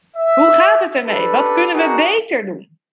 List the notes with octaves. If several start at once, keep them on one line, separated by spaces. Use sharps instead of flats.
E5
D4 G4 A4 B4
D4 D#4 F#4 G#4 A#4